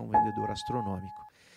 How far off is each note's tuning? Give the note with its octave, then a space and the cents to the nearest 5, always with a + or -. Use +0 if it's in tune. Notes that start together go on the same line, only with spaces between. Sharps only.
G#5 +25